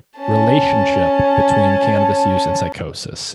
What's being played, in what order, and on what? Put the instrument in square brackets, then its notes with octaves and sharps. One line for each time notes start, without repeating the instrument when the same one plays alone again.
[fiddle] C#4 A5